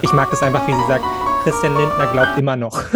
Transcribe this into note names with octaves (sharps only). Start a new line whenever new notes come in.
F#4 D6
C#5
C#6
C#4
A#5
A#3 B5
F#4 B5
B5
C#5 C#6
A#4 D6
D5 C#6
D6
G4 E6
F#6
C#4 G6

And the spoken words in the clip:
Ich mag das einfach, wie sie sagt, Christian Lindner glaubt immer noch.